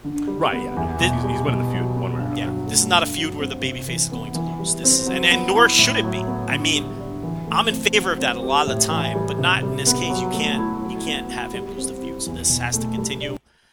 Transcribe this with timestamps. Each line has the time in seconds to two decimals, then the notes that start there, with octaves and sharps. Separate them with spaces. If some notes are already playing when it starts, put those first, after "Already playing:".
0.04 D3
0.27 G3
0.52 B3
0.76 E2
1.00 B2
1.24 G3
1.48 B2
1.72 F#3
1.96 B3
2.19 G2
2.44 F#3
2.67 A3
2.92 G2
3.16 F#3
3.39 C4
3.63 C3
3.88 E3
4.12 B3
4.35 E3
4.59 G3
4.84 C4
5.07 F#3
5.31 B3
5.56 E4
5.79 A2
6.04 F#3
6.27 B3
6.51 D3
6.74 G3
6.99 D4
7.23 E3
7.47 A3
7.71 C4
7.95 F#3
8.18 C4
8.42 G4
8.67 A2
8.91 E3
9.15 G3
9.38 C3
9.63 G3
9.87 B3
10.10 F#3
10.34 A3
10.58 E4
10.82 F#3
11.06 B3
11.30 F#4
11.53 G3
11.77 C4
12.02 E4
12.26 E2
12.49 B2
12.73 A3
12.97 G3
13.21 D4